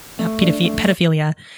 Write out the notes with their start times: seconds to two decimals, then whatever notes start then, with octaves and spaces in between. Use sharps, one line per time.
0.19 A3
0.41 D4
0.65 A3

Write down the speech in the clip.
pedophi- pedophilia.